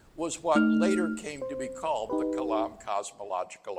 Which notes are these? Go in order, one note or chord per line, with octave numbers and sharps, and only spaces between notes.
A3 D#4 F6
C5
D#4 G4 B4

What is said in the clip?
was what later came to be called the Kalam cosmological